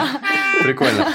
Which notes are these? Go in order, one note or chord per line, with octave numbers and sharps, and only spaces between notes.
G4